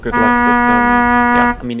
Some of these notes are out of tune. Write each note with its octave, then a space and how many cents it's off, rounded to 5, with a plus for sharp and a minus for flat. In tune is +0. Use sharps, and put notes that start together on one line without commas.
B3 -35